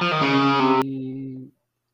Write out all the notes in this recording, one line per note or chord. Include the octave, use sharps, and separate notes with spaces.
F3
D#3
C#3
C3